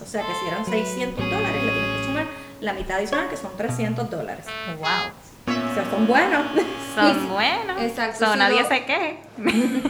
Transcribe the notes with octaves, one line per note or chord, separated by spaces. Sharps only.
A4 C6
F#3 B4
A1 A2 F#3 C#4 G#4
C#5
B2
A3
G#4
A#2 B3 C#4 C#5 E5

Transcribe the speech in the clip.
O sea que si eran 600 dólares, le tiene que sumar la mitad adicional, que son 300 dólares. Wow. O sea, son buenos. Son buenos. Exacto, So, si nadie lo- se queje.